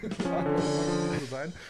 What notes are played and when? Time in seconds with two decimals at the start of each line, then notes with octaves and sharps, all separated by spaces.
0.25 F3 C#4
0.46 D3
0.67 D3
0.88 F3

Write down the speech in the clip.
Ah, das mag das nicht so sein.